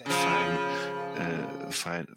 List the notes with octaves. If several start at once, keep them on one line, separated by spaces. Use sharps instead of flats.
C#3 F3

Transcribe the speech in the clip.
freien, äh, freien,